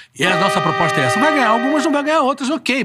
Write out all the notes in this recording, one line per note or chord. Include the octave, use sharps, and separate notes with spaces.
G4 D#5